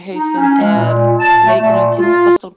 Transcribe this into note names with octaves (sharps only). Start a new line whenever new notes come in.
D#4
C#4
G#3
A#2
A5
A3
A#2
F4